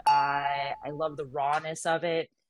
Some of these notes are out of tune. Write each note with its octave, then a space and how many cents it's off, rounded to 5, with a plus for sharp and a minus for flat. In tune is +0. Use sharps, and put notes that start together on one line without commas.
A5 -30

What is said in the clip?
I I love the rawness of it.